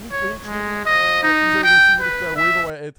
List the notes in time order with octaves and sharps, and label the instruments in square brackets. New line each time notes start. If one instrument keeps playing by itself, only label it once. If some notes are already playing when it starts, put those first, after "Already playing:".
[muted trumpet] C#5
G#3
D#5
D#4
G5
B4
E5